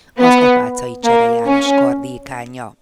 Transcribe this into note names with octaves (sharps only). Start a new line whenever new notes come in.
B3
A#3
C#4